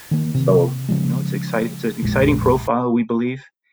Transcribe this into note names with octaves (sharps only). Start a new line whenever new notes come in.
D#3 A#3
C3
C#3 F3 G#3
E1 A#1 F2 G#3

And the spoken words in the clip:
So you know it's exciting. It's an exciting profile, we believe.